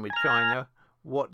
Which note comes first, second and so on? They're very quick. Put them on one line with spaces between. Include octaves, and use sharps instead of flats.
G#5 A#5 F6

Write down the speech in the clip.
with China, what